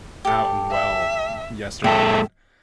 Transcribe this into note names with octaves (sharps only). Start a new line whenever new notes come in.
G4 A4
E5
A#2 G#3 A4 E5 G5